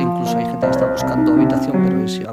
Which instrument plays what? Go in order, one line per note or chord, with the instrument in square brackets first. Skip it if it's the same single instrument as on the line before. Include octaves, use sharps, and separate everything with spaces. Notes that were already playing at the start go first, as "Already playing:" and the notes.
Already playing: [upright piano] F3
A#3
[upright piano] C2 [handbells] C5 D#5
[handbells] C#5
C5 D#5
[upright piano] C2
[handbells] D#4
D#4
[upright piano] C3 [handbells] C#4
[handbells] C#4
[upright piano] F#3 [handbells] C4
[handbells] C4